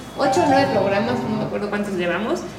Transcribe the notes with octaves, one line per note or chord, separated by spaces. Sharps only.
C3 G5
A5
F3
G5
C3
C3
C3
C3
D3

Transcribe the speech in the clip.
8 o 9 programas, no me acuerdo cuántos llevamos,